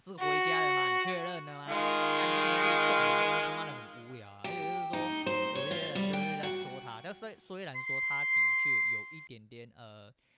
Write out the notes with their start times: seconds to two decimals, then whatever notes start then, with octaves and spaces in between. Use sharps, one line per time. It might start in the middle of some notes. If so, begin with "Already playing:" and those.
0.20 F#4
1.68 D#3 G#3 F4
4.44 G4
4.93 D#4
5.26 C5
5.55 C#5
5.71 F4
5.95 G3
6.13 G5
6.43 F#4
7.75 C6